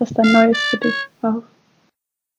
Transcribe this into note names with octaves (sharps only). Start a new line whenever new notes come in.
F5
D5
C#5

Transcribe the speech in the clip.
das dann Neues für dich auch?